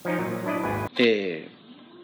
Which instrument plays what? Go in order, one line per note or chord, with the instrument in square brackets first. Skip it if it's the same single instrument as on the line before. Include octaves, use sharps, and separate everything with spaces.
[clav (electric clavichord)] F3 C#4 D#4
A#2 F#3
D4 E4 D5 D#5
G#1 D#2 B4 G#5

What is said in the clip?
Eh,